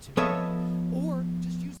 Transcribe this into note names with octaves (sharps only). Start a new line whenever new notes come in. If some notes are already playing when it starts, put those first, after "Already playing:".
F3 B3 A4 C#5 D#5 E5